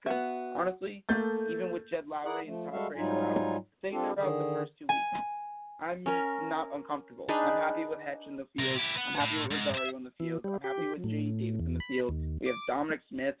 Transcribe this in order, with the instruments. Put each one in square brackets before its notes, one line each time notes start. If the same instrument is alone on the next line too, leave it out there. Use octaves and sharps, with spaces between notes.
[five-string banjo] B3 E5 [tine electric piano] F#4 F#5
[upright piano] A3 A#3 A4 G6 A6
[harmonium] E4 G#4 A#4 D5 F#5
F3 A3
G3 G#3 F#4 A4 E5 F5
G#2 F#3 G3 D#4 F4 G#5
C4 D4 F4 G4 A4
D3 D#3 G#4
[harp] G#5
[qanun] C#4 A#4
D4 D#4 G#4 B4
[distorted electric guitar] C3 A#4
E4 G4
B4 F#5
A2
G#2
C5 E5
[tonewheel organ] E3
G3
G4
A2
E2
B5
D#2
D6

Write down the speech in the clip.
Because honestly, even with Jed Lowrie and Todd Frazier out, say they're out the first two weeks. I'm not uncomfortable. I'm happy with Hetch in the field. I'm happy with Rosario in the field. I'm happy with Mhm. J.D. Davis in the field. We have Dominic Smith.